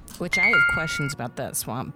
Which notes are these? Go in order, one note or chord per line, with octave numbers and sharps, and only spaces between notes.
C7
C#7
F6